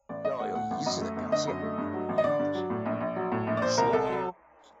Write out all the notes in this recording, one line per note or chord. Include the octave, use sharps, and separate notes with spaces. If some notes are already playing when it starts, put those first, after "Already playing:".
A1 D5
A1 D#5
A3 F#5
A2 F#5
A1 F#5
F#2 D#5
A3
G1
D3 D#5
F#2
A3
G2
F#3
A1
D#5
D3 D5
G2
F#3
A2
A#1
A#1
F#3
A2
A#1
D5
A#2 C5
C2 A#4
C2 A4
F#3